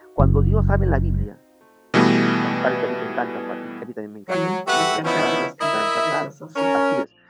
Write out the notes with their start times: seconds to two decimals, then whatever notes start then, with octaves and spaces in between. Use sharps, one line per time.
0.19 F#1
1.94 B2 E3 G3 A3 B3
4.29 F#3
4.66 F#4 G4 A4 B4 E5 F#5
5.03 F3 B3 C#4 D#4 E4
5.61 E4 A#4 D#5 E5
6.56 C#4 A#4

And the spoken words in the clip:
Cuando Dios habla en la Biblia, sus cantares que a ti te encantan, Pati, a mí también me encantan. Mm, los cantares, preciosos, sí. Así es.